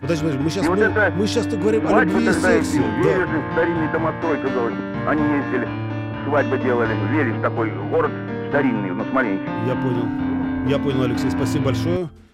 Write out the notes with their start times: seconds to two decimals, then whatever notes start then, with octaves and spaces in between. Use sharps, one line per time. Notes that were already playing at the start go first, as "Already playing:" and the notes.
Already playing: G2
0.17 G2
0.40 G2
0.64 G2
0.89 G2
1.12 D3
1.36 D4
1.60 D#3
1.83 D#3
2.08 G3
2.32 F2
2.55 D#3
2.79 F3
3.03 F3
3.27 A#2
3.51 F3
3.75 A#2
3.99 A#2
4.22 D4
4.46 G3
4.70 G3
4.94 A#2
5.18 A#2
5.41 D4
5.66 A2
5.90 D4
6.14 A2
6.37 D4
6.61 A3
6.85 A2
7.08 D3
7.32 A#3
7.56 D3
7.80 D3
8.04 G3
8.28 A#3
8.51 C3
8.76 C3
8.99 D4
9.23 D4
9.47 F3
9.71 C3
9.94 D3
10.19 F2
10.43 F2
10.66 A3
10.90 D3
11.14 F2
11.38 A2
11.62 A2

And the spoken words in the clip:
Подожди, подожди, мы сейчас, И вот мы, это мы сейчас говорим о любви и эти, сексе. в да. В старинный домострой, казалось, они ездили, свадьбы делали. Вележ такой город старинный на Смоленщине. Я понял. Я понял, Алексей, спасибо большое.